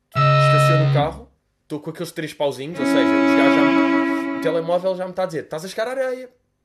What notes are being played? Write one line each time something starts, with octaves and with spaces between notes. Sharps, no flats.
C#2 C#3 D#5 E6
C#4 E4